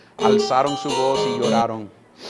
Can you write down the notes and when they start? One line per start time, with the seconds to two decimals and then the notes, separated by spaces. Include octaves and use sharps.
0.19 D#2 G#3 A3
0.39 G4
0.67 D5 G5
0.89 C4 F4 A4 B4 A#5
1.14 G#2 D#3 G#3 D4
1.42 D3 A3 C#4 B4